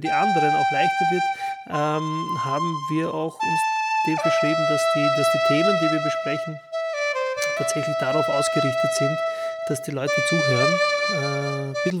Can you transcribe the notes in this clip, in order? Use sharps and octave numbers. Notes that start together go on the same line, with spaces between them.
G5
C6
A5
D5
E5
E5
D5
C5
D5
E5
D5
D5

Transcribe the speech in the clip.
die anderen auch leichter wird, ähm, haben wir auch uns dem verschrieben, dass die, dass die Themen, die wir besprechen, tatsächlich darauf ausgerichtet sind, dass die Leute, zuhören, äh, ein bisschen